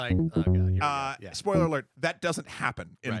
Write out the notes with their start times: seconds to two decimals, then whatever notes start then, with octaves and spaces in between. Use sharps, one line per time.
0.10 F#2
0.19 E2
0.36 E2
0.47 F#2
1.54 E2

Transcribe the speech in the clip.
like, oh god, Uh. Yeah, Spoiler alert, that doesn't happen in Right.